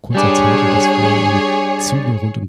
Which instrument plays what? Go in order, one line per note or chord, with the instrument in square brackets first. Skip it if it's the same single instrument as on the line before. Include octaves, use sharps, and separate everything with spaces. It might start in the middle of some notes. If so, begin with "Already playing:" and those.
[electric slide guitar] G3 D4 [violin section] G#4 C#5